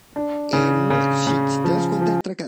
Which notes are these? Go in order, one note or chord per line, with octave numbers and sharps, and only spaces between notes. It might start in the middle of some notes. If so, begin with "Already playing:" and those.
D4
C#3
C#3
C#3
F3
F3